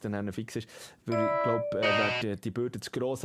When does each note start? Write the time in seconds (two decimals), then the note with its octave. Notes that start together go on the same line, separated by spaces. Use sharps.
1.12 E4 D5
1.83 D#4 F#4 D#5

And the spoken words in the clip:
dann fix ist, würde ich glaube, äh, wäre die, die Bürde zu gross.